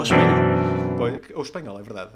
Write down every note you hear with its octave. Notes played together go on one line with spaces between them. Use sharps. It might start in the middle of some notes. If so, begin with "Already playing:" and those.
F#2 B2 E3 C4 D4